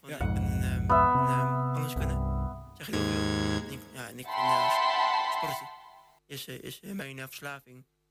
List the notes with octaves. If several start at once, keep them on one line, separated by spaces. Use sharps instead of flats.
B1 F2 G#2 F#5
B3 E5
C3
C2 G2
D#2 G#2 G#6
E5 F#5 G5 A5 B5 C6